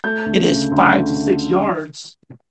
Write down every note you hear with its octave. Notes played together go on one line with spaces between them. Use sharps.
A3 G6
D2
C#3
D2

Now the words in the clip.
it is five to six yards